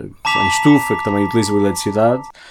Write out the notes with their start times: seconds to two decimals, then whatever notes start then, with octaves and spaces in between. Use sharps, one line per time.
0.25 A5 A#5 D6 B6 F7